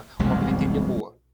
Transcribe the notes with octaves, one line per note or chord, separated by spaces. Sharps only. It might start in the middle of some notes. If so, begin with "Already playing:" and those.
E1 C2 F#2 G#3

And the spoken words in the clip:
uma bilheteria boa,